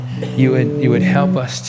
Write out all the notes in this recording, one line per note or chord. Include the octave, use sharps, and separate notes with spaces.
D3
F#3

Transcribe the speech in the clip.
that you would, you would help us